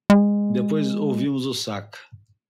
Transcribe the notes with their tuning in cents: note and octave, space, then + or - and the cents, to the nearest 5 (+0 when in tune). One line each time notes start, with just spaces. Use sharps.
G#3 -20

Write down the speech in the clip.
Depois ouvimos o saca.